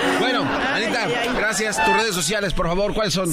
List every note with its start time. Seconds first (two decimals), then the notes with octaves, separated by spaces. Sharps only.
0.03 C#4 F#4
1.77 A5